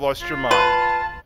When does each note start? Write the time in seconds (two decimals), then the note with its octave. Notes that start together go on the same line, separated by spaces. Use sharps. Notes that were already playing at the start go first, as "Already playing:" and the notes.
0.22 F4
0.51 B4 A5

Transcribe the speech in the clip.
lost your mind.